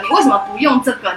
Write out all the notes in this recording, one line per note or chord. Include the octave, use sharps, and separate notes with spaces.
D6
G#5
G5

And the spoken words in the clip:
你为什么不用这个？